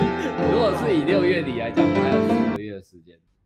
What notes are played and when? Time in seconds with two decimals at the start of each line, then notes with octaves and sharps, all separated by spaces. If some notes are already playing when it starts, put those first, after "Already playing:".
Already playing: E2 F3 G4 A4
0.38 E2 D3 F3
1.08 G2 D3 F3
1.77 G2 D3 F3 E4
1.95 G3
2.12 A3
2.29 A#3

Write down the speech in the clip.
如果是以六月底来讲，我们还有四个月的时间，